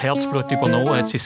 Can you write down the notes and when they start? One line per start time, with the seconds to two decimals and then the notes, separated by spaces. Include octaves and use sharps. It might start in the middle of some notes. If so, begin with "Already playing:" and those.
0.15 C#4
0.49 F5
0.65 E3 C5
0.86 A3 E4